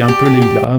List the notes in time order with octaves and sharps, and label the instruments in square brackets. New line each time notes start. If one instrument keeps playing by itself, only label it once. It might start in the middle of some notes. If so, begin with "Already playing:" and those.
Already playing: [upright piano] D5
[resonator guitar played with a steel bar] G4
G4
G4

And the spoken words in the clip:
un peu Leila.